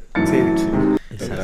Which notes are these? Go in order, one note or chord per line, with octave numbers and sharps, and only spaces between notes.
F#2 E3 A3 A6 C#7
C3 D#3 G#3